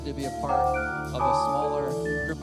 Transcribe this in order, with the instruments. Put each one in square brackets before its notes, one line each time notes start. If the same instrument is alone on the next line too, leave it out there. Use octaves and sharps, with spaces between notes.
[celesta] F5
C5 F#5 G5 A#5 D6
F6 F#6 D7
C#5 G#5 A5 B5 D6 D#6
A4 D5
A6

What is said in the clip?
to be a part of a smaller group